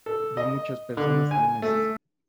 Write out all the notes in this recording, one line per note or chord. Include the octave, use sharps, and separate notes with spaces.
A4
D#5
D3
G#5
A3